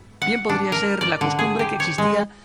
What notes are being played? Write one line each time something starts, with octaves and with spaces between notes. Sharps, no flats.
F#5
D4
A#4
D5
D3
G#4
G4
C#5
G#3